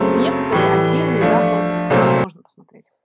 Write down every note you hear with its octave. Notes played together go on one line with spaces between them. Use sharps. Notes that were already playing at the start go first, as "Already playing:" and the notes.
Already playing: F#2 C#3 F#3 A3 C4
A2 E3 G3
F3 A3 D4
C2 A#2 F#3 A3 C4